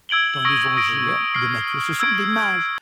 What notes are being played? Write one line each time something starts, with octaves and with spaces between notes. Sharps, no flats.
E6 G#6 D7 F#7 G7
C#6 D#6 E6 A#6 D7
D#6 A#6 D7
F6 C7
E6 G#6 D7